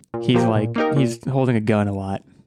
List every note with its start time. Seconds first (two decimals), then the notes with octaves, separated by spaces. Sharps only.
0.14 A#2
0.34 F3 A#3 G4
0.55 A#2
0.76 A#3 D#4 G4 A#4
0.96 A#2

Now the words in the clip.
he's like he's holding a gun a lot.